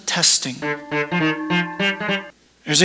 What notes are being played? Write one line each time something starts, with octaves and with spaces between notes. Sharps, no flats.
D3
D3
F3
D#3
F3
G3
G#3
G3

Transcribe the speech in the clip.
testing. There's